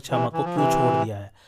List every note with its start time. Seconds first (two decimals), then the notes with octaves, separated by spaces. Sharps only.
0.10 C3 E3
0.33 E3
0.44 F3
0.56 C3 E3